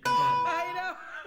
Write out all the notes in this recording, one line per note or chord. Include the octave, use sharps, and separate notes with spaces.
B4